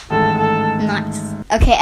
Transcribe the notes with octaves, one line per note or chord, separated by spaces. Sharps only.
A1 G#2 D#3 A3 A4
A4